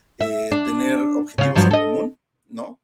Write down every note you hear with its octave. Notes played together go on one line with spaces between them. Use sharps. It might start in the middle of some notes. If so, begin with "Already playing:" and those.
E5
D4
C#3 F4
G2 F3 F#3
A4 D#5